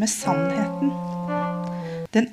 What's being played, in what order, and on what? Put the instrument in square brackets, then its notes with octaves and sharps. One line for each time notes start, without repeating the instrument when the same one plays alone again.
[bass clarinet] D3 [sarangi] C#4
[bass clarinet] E3
F3
[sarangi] D4
[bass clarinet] E3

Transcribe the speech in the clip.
med sannheten. Den